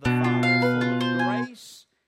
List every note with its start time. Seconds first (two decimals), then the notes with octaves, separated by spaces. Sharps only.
0.05 B2 D4
0.24 F4
0.43 F5
0.62 B4
0.81 F4
1.01 C5
1.19 G#5